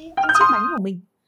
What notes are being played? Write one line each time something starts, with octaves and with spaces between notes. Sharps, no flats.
G5
F6
G6
D#6
C6